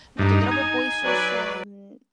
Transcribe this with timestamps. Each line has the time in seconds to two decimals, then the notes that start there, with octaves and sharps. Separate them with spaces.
0.19 G2 D#4
0.51 G#5
1.02 F#3 B4 D5